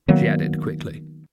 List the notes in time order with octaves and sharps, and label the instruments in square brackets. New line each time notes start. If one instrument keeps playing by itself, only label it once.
[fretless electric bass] D#3 F#3 A#3 B3